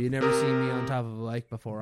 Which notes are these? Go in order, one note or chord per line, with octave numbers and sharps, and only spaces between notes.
C3 A#4 D#6